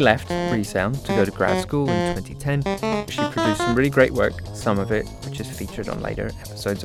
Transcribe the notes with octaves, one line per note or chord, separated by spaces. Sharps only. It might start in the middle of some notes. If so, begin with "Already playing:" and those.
F3
G3
F#3
F3
G3
A3
G#3
D4
E4
D#4
F4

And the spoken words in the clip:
left Resound to go to grad school in 2010. She produced some really great work, some of it which is featured on later episodes